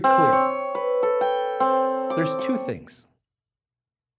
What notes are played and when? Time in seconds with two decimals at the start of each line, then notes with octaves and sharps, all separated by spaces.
0.04 C4
0.33 C#5
0.75 B4
1.03 A4
1.21 G5
1.60 C4
2.10 D6
2.39 C#6